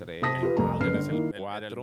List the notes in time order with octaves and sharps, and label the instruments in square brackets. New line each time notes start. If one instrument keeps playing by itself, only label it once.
[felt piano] C3 C4 A5 D#6 A#6 B6
F4 G4 B4
C2 F2 A3 A#5
F#1 F2 B4 F6 C7
G1
D#3 A#3 E4